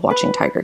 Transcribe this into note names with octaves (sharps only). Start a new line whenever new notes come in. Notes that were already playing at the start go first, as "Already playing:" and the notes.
B4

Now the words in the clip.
watching Tiger